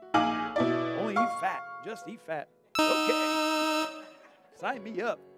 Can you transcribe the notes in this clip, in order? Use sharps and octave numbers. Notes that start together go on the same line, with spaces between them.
A#1 D#4 F5 G#5 D6 F#7
B2 E4 D5
F5 C#6
D#4 E6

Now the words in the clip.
Only eat fat. Just eat fat. Okay. Sign me up.